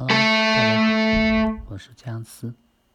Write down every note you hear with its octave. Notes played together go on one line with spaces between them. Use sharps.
A3 A4